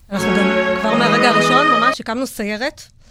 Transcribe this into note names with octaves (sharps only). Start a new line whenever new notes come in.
F#3 A3 C#4 C#5
E3 G#3 B3 D#5
C#4